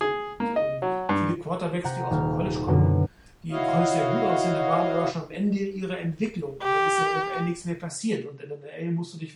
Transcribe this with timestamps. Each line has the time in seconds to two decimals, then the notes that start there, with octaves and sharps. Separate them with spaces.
0.01 G#4
0.40 A#3
0.56 D#5
0.82 F#3
1.09 G2
1.84 C3 F#5 A#5 G6
2.11 D#1 F6
2.67 F#2 B2 D3
3.52 E4 F#4 C#5 D#5 F5
6.63 G4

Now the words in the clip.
Und, ähm, viele Quarterbacks, die aus dem College kommen, die im College sehr gut aussehen, da waren aber schon am Ende ihrer Entwicklung und dann ist in der NFL nichts mehr passiert und in der NFL musst du dich